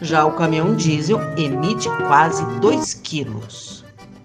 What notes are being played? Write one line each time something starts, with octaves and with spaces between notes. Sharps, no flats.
E4
A4
D#3
C#3
D#5
F#4
A#4
F#4
G4
A#2
D#4